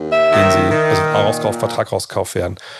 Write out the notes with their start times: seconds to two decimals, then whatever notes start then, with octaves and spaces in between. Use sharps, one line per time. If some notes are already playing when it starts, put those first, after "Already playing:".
Already playing: D#2
0.10 E5
0.31 D#3
0.70 D#3
1.10 A#2
1.50 A#2